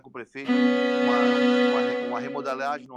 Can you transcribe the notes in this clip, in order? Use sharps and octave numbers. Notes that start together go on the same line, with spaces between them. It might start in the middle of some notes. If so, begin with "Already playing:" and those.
B3 C#4